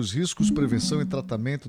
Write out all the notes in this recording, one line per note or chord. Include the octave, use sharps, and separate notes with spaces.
G#3
D4
C4
B3
F#3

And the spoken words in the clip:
os riscos, prevenção e tratamento